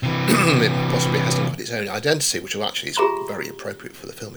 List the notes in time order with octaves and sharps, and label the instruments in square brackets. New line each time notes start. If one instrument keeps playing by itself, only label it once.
[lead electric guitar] C3 E3
[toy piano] F4 G4 G#4 E5 A#5 C6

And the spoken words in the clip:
it possibly hasn't got its own identity, which actually is very appropriate for the film